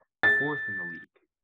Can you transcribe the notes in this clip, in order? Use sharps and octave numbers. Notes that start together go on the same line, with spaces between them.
A6